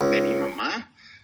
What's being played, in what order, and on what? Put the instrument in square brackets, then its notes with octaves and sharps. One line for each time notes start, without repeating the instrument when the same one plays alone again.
[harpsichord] C#2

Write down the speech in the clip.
de mi mamá,